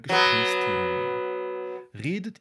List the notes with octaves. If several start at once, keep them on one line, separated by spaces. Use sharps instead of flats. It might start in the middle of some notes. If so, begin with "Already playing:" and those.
F#3 B3